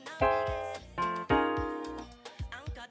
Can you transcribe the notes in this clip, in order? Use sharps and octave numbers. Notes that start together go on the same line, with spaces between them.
G#4 C5 E5 G5
F3 A3
C#4 D#4 F4 G#4 A#4